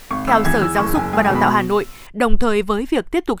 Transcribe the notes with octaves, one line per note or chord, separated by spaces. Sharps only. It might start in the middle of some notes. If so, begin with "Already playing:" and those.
G#1 C#6
G#1 E6
E2 G#6
E2 E6
F#1 C#6
F#1 G#5
G#3 G#5
G#5
B2
B5